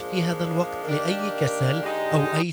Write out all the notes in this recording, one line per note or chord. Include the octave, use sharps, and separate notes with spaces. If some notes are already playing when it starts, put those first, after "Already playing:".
Already playing: A#2 F3 G#3 D4
D#3 A#3 D4 G4
D3 G#3 D#4 G4